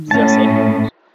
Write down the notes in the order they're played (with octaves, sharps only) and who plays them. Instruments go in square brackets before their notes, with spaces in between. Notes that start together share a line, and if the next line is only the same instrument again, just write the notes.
[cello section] A2 [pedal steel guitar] C#4 A5